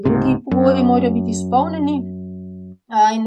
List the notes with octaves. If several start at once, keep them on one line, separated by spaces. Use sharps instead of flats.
C#2 G#2 C3
F#2